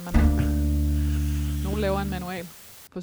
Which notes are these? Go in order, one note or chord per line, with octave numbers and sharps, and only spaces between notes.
D2 A#3